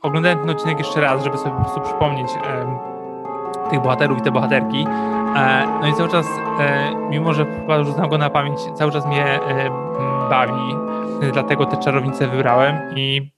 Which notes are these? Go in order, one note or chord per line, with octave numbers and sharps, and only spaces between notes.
C4 G#4
G#3 G#4
D#4 G#4
C#3 A4
C4 C#5
G#3 C5
G#4
D#4 A4
C#3 F#4
C#4 G#4
F#3 A4
C3 A4
C3 C5
C#4 G#4 A4
F#3
C3
C3
C#4 G#4
F#3 F#4
A2 A4
A2 C5
C#4 A4
F#3
A2
A2
C#4 G#4
A3
G#4
E4 G#4
F#4
D#3
C#4 G#4 A4
A3 A4
E4 C5
D#3 C5
A3 A4
E3
D#4 A4
C#3
A3 C5
E3
D#4
C#3
E4
C4
E3
E3
E4 F#4
C4 A4
G#4
E3
A4
E3
A3 C5
E3
C#5
D#4
D#5
C3
A3 D#5
E3
D#4
C3
C#4
F#3
C3
C3
C#4 E5
F#3
C3 G#5
C3